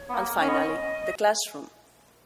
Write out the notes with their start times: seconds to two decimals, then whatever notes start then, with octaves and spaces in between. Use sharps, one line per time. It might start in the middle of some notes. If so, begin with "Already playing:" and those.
Already playing: C#5
0.09 B3
0.14 A#3
0.40 C#4 D#5
0.48 B3
0.53 C#4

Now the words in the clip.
and finally the classroom.